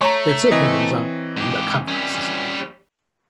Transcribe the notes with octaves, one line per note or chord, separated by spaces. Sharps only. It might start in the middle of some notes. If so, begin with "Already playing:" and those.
A3 C#5 A#5
E3 C4 D#5
G#2 G4
G3 C#4